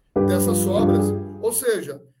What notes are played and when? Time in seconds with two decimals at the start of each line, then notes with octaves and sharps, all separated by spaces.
0.16 G2 G4 B4
0.47 F3
0.76 G2 F4
0.88 G4
0.98 G#4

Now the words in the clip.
dessas sobras. Ou seja,